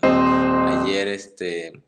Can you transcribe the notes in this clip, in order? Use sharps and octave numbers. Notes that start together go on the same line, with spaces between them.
D#1 C4 C5 D#5